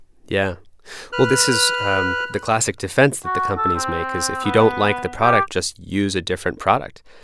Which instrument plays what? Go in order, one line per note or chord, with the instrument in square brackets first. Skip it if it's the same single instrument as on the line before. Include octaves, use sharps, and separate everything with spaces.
[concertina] B4 F6 F#6
[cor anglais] F#4
A4
C4
B3
G4